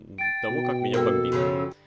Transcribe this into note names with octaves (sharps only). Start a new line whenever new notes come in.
G5 A6 D7
B2
A#3 F#4 A4 G5
F#2 C#3 F3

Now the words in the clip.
того, как меня бомбит.